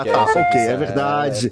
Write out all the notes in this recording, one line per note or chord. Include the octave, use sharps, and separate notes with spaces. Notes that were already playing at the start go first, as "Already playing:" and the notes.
A#4
A#5
A4
F5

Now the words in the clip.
Ah, tá, ok, é verdade.